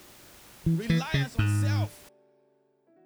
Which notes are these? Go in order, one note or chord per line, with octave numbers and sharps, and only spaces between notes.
E3
E3
C#3
G#2